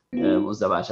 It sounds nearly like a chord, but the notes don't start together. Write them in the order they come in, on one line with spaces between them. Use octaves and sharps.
B3 F4 D#4